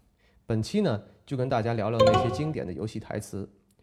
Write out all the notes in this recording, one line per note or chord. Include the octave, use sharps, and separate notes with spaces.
C5
F5
F#4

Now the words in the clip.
本期呢就跟大家聊聊那些经典的游戏台词。